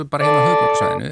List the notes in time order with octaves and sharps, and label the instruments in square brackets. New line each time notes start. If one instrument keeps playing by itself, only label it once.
[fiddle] A4 D5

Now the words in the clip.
og bara hérna á höfuborgarsvæðinu